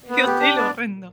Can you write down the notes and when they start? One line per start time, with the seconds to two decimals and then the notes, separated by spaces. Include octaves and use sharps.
0.09 B3
0.26 G4
0.41 D4
0.56 B3 D5